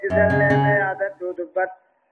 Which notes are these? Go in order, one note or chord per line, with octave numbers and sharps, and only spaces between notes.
F#2
C#3
C#3